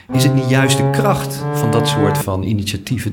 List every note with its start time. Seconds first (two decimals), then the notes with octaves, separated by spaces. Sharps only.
0.10 C3
0.54 C#3
1.40 D3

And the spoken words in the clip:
Is het niet juist de kracht van dat soort van initiatieven...